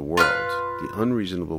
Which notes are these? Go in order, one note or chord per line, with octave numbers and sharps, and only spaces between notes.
F4 B4 F6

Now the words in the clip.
world, the unreasonable